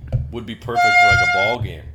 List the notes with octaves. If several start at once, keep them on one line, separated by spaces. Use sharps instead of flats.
F5